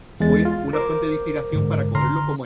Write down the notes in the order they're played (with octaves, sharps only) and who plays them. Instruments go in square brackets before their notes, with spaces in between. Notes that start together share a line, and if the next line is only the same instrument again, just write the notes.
[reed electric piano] E2 G#3 A6
F4
A#4 C5 D6
[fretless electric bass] G#2 D3
[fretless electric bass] D3 [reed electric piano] A#5 C6 F6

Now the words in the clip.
fue una fuente de inspiración para cogerlo como